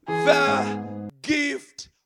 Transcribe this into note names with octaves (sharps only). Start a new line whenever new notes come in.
E3 G#4
B3
G#2
B3
G#2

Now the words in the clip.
the gift